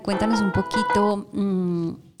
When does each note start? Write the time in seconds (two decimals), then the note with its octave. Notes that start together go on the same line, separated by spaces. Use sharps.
0.12 C3 E3 A3 A4
0.33 A#4
0.54 B4
0.74 B4
0.90 B4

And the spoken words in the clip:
Cuéntanos un poquito mmm,